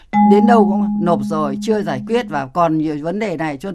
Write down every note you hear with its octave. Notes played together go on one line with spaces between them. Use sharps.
G#3 G#5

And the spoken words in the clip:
đến đâu cũng nộp rồi chưa giải quyết và còn nhiều vấn đề này cho